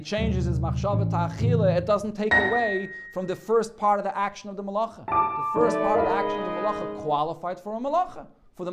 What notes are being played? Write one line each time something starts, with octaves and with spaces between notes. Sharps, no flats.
A#1 D#2 C3 F#3
A1 C#4
E2 A2 C#3 E3
A#6
A5 D6
F3 A3 D#4 D5
C#3 G#3 A#4 D#5 F5 B5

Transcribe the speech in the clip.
changes his machshava to achila, it doesn't take away from the first part of the action of the malacha. The first part of the action of the malacha qualified for a malacha, for the